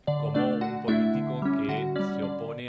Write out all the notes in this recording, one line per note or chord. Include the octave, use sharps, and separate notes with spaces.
D3 D5
A3 D4 D5
D3 F#4 F#5
A3 D4 E4 E5
D3
G3 C#4
D3 F#4 F#5
G3 C#4 D5
D3 D5